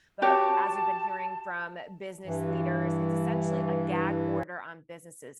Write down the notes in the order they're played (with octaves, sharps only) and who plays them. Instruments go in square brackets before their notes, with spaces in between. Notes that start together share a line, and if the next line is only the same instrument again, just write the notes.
[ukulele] F#4 G4 C#5 [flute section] A5
[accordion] G2 E3